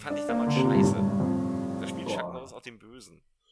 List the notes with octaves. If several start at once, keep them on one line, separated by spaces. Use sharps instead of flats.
D4
A#3
D3
C3
A#2
G2
A2
G2
G2
F2